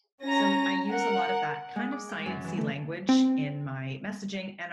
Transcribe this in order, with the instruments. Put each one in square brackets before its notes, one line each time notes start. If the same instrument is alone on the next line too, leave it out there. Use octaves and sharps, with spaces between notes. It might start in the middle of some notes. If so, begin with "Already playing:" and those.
[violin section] C#4 A#5 A#6
A#4 F#5
[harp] G#3
D6
G5
F#2
E3
A3
[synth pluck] C4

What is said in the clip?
so I use a lot of that kind of sciency language in my messaging and